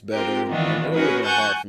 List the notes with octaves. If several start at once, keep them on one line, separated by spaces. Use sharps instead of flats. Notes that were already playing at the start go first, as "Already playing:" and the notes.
C4 F4 G4 A#4
D#3 E3 B3 D4 F4
C#4 F#4 G#4 A#4 B4
F#5 G#5 A5 C#6 G6